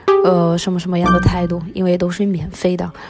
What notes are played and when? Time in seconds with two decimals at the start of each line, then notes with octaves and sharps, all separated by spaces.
0.08 G4 G#4
1.04 B1 D6 G6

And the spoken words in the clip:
呃什么什么样的态度？因为都是免费的